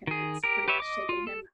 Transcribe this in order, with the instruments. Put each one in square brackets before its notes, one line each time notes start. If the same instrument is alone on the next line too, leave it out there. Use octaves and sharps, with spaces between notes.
[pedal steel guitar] D#3 G#4
G4 A#4
G4 B4 C#5 E5
D#5 D6
F4
A4